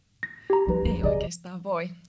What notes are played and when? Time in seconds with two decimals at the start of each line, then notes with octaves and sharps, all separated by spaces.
0.23 A#6
0.50 G4 A#5
0.67 F3 G3 E4 B4
0.82 F2 C#4
1.03 C#3 G#4 D5 D#5